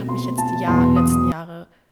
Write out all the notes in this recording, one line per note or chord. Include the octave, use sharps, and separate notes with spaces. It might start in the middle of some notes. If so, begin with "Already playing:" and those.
Already playing: B2 A3 C4
C6
A5
E2 B2 F#3 B3 C6
D#6